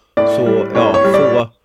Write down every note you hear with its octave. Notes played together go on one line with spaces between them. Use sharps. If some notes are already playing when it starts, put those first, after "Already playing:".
A2 D5
G3
A2 C#5
C#5
G3
D5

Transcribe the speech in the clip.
så ja, få